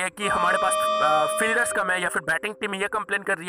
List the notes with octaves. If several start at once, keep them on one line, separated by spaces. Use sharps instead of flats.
D#5 D6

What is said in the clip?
है कि हमारे पास फील्डर्स कम है या फिर बैटिंग टीम ये कंप्लेन कर रही